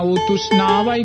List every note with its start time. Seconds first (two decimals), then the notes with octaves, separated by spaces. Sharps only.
0.16 A4
0.51 A4
0.68 G#4